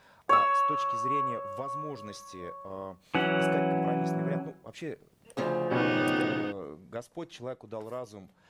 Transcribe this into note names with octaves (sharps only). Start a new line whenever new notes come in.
C#5 E6
E3 F#3 C#4 F#5
D2 C#3 F3 C5
B2 B3 C#4 D#4 G4